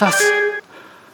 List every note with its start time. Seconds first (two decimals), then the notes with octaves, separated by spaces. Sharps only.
0.06 D5
0.13 G5
0.20 G#4